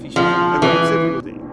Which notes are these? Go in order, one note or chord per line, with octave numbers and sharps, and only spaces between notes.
F3
E3